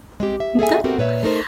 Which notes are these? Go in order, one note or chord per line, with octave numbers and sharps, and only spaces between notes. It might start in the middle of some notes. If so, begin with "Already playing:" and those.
G#3 C4 G4
E5
G#4 A4 E5 G#5
B3 C4 F#4 G4 A4 A#4
A#2 B4 C#5 E5
A3 D#4 A#4 C5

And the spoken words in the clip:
Então,